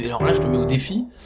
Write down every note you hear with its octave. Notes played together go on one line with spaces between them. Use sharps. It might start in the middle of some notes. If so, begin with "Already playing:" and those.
D#1